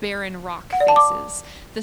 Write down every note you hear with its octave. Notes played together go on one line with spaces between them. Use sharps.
F#5
D5
A5
D6